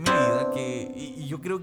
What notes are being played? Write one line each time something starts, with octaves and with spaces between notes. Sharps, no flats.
B3 C4 D4 E4 G4 C5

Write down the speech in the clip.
mi vida que. Y, y yo creo